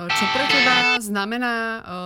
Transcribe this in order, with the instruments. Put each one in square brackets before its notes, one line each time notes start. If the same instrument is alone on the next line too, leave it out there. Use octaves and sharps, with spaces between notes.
[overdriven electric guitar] G4 A4
[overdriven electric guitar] F3 B3 [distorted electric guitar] A4